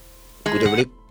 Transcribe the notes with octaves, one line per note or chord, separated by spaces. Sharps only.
G#3
F#5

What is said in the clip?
tako da velik,